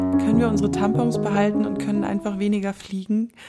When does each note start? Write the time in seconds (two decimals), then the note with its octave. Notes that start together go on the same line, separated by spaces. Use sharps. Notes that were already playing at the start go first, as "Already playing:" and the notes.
Already playing: F#2
0.13 C#4
0.33 E2
0.54 C#3
0.73 F#4
0.94 D#3
1.14 G#3
1.35 G#3
1.54 C#4
1.75 C#3
1.95 E4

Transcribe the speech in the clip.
können wir unsere Tampons behalten und können einfach weniger fliegen?